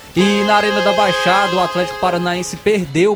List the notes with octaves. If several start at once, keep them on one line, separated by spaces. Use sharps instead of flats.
G#4 C5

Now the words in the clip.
E na Arena da Baixada, o Atlético Paranaense perdeu